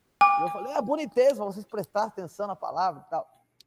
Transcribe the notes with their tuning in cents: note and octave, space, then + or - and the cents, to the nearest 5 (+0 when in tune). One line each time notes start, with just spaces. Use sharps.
G#5 -45 D6 +0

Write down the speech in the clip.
E eu falei, é boniteza, vocês prestar atenção na palavra e tal.